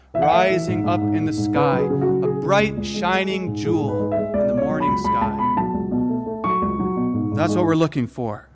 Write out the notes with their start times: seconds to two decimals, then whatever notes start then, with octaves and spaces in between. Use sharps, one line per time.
0.14 E3 E5
0.22 F#5
0.31 A3 E5
0.50 E3
0.68 G#2
0.84 G#2
1.01 G#2
1.20 G#2
1.38 G#2
1.54 C#3 B4
1.72 F#3
1.78 G#4
1.90 C#3
2.01 F#4
2.07 F#3
2.24 C#3 G#4
2.42 C#3
2.59 C#2
2.77 C#2
2.94 G#3
3.12 G#3
3.29 G#3
3.46 G#2
3.65 G#2 G#4
3.81 G#2
3.88 B4
3.99 G#3
4.12 E5
4.17 G#3
4.34 C#2 D5
4.51 B2
4.57 C#5
4.69 F#3
4.80 B5
4.87 C#2
5.04 C#2 B5
5.21 C#2 A5
5.39 B2 B5
5.57 F#3 A5
5.74 C#2
5.91 B2
6.09 A3
6.26 A3
6.44 F#3 C#6
6.62 C#2
6.79 F#3
6.96 B2
7.13 G#2
7.32 G#2
7.49 G#3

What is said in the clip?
rising up in the sky, a bright, shining jewel in the morning sky. That's what we're looking for.